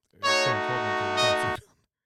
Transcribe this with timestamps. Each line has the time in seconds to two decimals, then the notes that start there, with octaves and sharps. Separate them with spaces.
0.24 A3 D#4 F#4 C#5
1.17 D#5